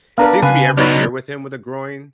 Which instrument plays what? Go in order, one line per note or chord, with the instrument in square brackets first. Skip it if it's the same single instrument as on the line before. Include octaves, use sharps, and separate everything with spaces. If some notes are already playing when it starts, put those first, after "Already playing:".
[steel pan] B3 D4 A#4 [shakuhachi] B4 [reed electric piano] F5 A#5
[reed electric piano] C#3 [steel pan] B4 [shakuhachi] F5 [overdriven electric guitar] G#5
[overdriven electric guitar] B1 B2 [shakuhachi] D#4 [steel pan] B4 C#5 D5